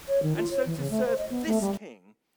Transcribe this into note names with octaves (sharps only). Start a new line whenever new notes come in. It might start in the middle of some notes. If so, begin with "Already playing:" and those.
C#5
D#3
F4
C#5
E3
C#3
A3
C5
D#5
B3
A3
G3